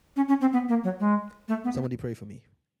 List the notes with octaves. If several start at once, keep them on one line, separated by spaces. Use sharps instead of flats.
C#4
C#4
C4
B3
A#3
F#3
G#3
A3
B3